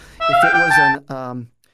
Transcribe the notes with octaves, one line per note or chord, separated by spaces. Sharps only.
E5
F5
G5
G5
A5